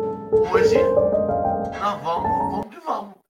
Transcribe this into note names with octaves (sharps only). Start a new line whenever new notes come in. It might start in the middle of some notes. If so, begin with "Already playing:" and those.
Already playing: A4
A4
A#4
A#4
C5
D5
D#5
F5
G5
A#5
A5
A#5